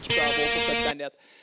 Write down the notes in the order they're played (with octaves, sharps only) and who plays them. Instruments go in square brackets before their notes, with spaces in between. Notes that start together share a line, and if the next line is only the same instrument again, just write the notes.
[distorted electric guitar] A#3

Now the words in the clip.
qu'il peut avoir sur cette planète.